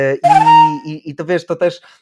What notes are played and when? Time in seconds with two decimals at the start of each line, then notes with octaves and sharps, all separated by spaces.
0.24 F5
0.29 G#5
0.34 G5
0.40 A5
0.45 A#5